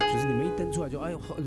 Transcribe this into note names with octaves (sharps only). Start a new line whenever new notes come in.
G#4